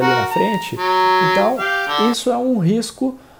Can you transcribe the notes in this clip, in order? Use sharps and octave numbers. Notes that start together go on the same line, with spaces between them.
F#4 A#4
A#5
F#3
G4 F5
D3